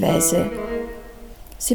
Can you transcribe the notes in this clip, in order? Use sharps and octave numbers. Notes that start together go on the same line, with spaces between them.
E3
E3
A#3
G#3
A#3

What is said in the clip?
Weise. Sie